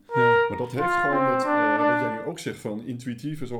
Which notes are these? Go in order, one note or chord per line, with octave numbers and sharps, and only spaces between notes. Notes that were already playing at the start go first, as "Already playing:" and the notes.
A#4
F4
C4
D4
D4